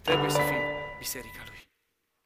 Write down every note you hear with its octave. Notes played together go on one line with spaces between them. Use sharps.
D3 G3 G#3 B3 F7
D5 B5 B6